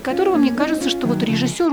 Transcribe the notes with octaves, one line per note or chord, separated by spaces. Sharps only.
C#4 F4
A#3 C#4
C4 D#4
C#4 F4
D#3 F#3
C#3 F3